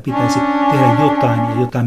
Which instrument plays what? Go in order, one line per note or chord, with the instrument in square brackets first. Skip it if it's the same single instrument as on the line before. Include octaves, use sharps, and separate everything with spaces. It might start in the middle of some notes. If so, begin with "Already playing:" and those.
[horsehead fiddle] C#4 D4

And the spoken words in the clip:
pitäisi tehdä jotain ja jotain